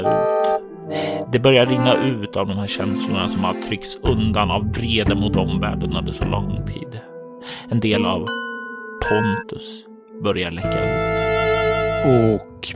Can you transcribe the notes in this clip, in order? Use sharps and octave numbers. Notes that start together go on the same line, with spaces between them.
G4 A4 D#5 G5
G2 D#3
C4 D4
A3 C4 F4
E1 F2
B1 G2 D4
C2 D#3 G3 B3
G1 G#2
A#3
C6 F#6
A#4 G6 G#6 E7
G#1 E3 A4 E5 F5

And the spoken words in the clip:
ut. Det börjar rinna ut av de här känslorna som har tryckts undan av vrede mot omvärlden under så lång tid. En del av Pontus börjar läcka ut. Och